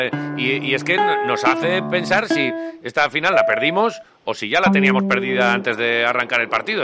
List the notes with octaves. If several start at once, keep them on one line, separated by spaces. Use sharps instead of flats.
D3
G#4
E4
D2
E4
E5
G3